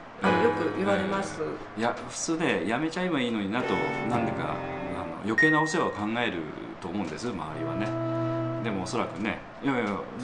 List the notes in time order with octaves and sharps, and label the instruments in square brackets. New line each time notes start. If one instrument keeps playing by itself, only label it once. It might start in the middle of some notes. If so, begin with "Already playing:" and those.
[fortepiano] G#2 B4 G#5 B5 D6
[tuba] C#3 [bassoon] G3 [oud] A#3 [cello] F#4 A4
[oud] F2 C3 F4 [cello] A2
[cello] D#3
[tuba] F#2 [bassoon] D4
[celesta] A#6
[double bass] B2 E4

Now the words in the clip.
あのよく言われます、いや普通ねやめちゃえばいいのになとなんでかあの余計なお世話を考えると思うんです周りはねでもおそらくねいやいや